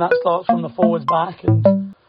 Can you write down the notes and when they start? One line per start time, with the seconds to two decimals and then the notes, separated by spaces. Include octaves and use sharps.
0.11 B4
0.49 A#3
0.83 A3
1.08 C6
1.48 A2
1.65 G3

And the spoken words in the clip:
That starts from the forwards back, and